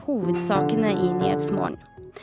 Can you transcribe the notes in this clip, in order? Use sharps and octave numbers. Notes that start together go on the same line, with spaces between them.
F3
D3
F3
D3